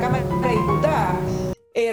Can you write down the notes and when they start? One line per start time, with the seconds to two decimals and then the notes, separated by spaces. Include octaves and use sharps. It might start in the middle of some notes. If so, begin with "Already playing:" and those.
Already playing: G#1 F#3
0.11 C#2
0.31 F3 B5
0.43 B5
0.49 D#2
0.56 C6
0.68 D#3 C#6
0.88 G1
1.08 F#3
1.27 B1